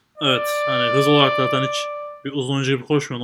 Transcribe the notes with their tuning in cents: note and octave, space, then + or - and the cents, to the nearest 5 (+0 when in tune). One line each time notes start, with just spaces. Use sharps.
D5 +5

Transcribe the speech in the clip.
Evet. Hani hız olarak zaten hiç bir uzun oyuncu gibi koşmuyor.